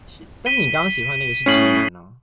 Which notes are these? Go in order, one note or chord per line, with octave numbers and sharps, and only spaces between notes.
B6 D#7 G7
A2 C#4 B6 C7 F#7